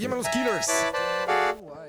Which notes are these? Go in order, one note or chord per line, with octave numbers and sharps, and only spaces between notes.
E5 G#5 A#5
E4 B4 C#5 A5 B5 D6
B4 C5 D5 A5 B5
F#4 G#4 A4 D5 F5 F#5